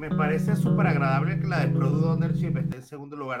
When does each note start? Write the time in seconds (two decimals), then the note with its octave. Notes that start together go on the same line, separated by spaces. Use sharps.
0.11 D#3 F#3
0.48 C#3 E3
0.66 D#3 F#3
0.84 C#3 E3
1.57 C#3 E3
1.75 C#3 E3
1.93 D#3 F#3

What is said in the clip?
parece súper agradable que la de Product Ownership esté en segundo lugar.